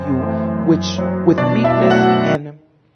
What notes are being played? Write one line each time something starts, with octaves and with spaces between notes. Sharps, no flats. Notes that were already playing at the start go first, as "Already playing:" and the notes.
Already playing: F#2 C4 C5
E3 A3 C4
F#2
F#3 C4
B2 D4 D5
E4 E5
F#3 A3 C4
F#4 F#5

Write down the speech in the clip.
you, which with meekness and